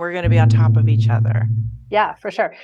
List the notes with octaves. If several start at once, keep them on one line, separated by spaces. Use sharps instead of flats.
B1 A2 B3